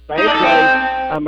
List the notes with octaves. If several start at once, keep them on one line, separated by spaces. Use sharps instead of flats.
D#4
D4
A4
C4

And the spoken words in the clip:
same place. I'm